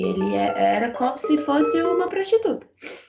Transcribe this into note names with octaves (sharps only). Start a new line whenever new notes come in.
G#4
D#4
B4
D5
A4
D5
A#4
F#4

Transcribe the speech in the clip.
ele é, era como se fosse uma prostituta